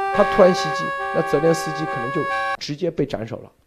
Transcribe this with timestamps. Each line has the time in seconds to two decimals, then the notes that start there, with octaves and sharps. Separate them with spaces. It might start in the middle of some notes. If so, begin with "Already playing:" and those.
Already playing: G4
0.13 C#5
0.57 C#5
0.99 G4
1.44 C#5
1.87 C#5
2.30 G5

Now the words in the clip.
他突然袭击，那泽连斯基可能就直接被斩首了，